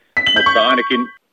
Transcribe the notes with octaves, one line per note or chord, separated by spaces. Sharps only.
B6
F#7
G6
C#6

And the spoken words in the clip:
mutta ainakin